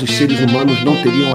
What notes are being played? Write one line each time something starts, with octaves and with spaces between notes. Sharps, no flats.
A#2 A3
A#3
C3
C4
E3 F4
F3 G4
F3 F4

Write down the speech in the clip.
os seres humanos não teriam